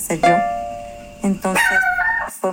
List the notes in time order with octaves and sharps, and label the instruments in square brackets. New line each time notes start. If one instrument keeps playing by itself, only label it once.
[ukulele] D5 F5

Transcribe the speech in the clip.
ser yo. Entonces fue